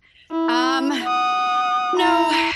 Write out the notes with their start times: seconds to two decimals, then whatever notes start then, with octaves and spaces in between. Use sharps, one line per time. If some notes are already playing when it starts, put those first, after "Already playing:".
0.31 E4
1.03 F#5 D#6
1.98 E4 A#5